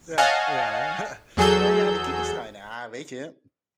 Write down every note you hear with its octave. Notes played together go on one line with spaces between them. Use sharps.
C#5 D#5 F5 F#5 G#5 A5
E2 F#3 G#4 A4 E6 G6